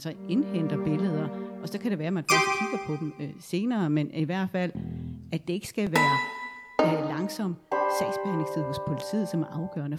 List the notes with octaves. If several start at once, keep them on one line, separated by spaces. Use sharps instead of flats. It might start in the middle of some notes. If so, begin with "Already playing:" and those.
G3 A#3
G4 C6 D6 D#6
E1
B5
D#4
D4 G4 C5 B5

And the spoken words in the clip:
så indhenter billeder, og så kan det være, at man først kigger på dem øh, senere, men i hvert fald, at det ikke skal være øh, langsom sagsbehandlingstid hos politiet, som er afgørende